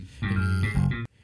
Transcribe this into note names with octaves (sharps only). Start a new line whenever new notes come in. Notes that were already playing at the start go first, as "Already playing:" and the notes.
G2
F#2
G#2
F#1
A#2